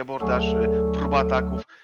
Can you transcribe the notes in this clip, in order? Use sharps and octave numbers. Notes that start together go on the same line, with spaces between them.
D2 D3 F#3 A3 G#4 A4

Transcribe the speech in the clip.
abordaż, y, próba ataków,